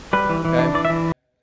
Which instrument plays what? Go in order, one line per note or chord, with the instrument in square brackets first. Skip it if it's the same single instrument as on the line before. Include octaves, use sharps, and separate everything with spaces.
[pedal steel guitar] G3 B4
E3
E3
D4
E3 D5
E5
E3